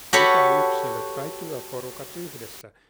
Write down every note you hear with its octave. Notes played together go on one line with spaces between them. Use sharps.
F#4 G4 A4 B4 C#5 F#5